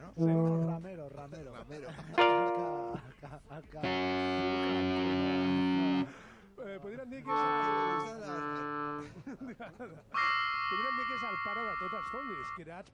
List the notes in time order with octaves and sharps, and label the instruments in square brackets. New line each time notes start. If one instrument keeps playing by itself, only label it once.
[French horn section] E3
[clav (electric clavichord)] F4 A#4 D5 F5
[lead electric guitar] C#4 F#4
[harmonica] D3 A4 C#6
D3
[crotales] C#6 D6 E6 F6 A#6 C7